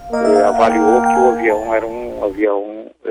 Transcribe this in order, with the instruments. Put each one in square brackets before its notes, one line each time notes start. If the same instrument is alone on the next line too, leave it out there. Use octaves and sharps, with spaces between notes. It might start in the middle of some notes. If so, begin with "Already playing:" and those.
Already playing: [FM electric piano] F5
[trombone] A#3 [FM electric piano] D#5
[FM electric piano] E5
F5
[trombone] A#3 [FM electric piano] F#5
[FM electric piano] G5
F#5
G5
G5
G#5
A5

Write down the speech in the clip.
avaliou que o avião era um avião